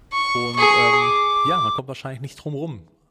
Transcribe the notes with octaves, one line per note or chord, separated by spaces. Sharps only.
C#6
G#4 C#6
D6